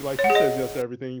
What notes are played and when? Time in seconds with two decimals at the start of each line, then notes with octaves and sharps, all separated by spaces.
0.19 C#5
0.24 F#5
0.30 G#4
0.35 D#5